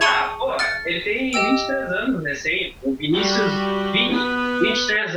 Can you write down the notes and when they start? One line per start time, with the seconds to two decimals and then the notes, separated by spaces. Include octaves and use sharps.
0.01 G#4 A5 C#6 C#7 D#7 G7
0.59 F6 A6 C#7
1.33 G4 D#5 G5 E6 D7
3.13 G3 F#4 G4
4.10 B3 B4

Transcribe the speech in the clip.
Ah, pô, ele tem 23 anos recém, o Vinícius Vini, 23